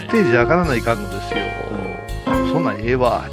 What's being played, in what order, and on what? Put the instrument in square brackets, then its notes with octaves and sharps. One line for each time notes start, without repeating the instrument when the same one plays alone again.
[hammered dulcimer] F4
[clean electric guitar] A#4 G5
[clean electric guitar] C4 [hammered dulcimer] C5 B5 C6